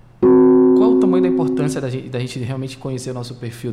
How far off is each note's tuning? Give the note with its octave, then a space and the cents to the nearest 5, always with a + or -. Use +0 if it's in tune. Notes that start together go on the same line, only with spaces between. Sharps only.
C4 +0 F#4 +0